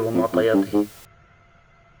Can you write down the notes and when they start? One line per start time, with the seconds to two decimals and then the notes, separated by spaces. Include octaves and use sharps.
0.14 F2
0.33 F2
0.54 G2
0.74 G#2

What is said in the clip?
ومعطياته.